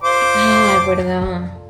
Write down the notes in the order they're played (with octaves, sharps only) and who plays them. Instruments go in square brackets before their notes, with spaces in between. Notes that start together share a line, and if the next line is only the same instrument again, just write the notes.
[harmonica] F4 C5 D6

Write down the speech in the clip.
Ah, es verdad.